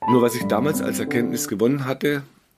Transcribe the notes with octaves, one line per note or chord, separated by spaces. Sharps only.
A5
A3 B5
G2
C4
D3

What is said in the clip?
Nur was ich damals als Erkenntnis gewonnen hatte,